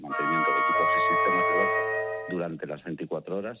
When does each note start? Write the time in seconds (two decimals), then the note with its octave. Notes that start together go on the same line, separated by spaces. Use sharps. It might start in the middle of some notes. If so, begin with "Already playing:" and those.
0.10 A#3 D#5 C#6 F6
0.73 A2 D#5